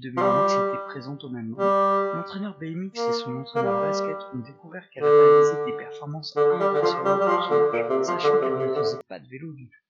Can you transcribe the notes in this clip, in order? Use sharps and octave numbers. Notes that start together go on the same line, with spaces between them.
F3
G3
G3
A#3
A#3
G3
D3
D3
G3
D3
F3
G3
G3
F3
D3
A#2
C3
F3
D3
C3
C3
D3